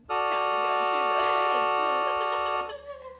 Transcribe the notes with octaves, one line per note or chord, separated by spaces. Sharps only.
F#4 A4 D5 D#6 F6